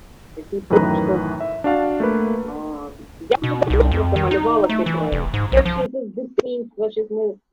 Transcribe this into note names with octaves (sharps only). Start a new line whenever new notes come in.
F#2 A2 D#3 E3 B4 A#5
E5
D4 F#4 F5 A5
A3 A#3 B4
B2
C2
F2
D#3
D#4
A3
E3
F1
G#2
B1
F3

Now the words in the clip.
такий поштовх. Я вже давно просто малювала цей проєкт. Це ще з дитинства, ще ми,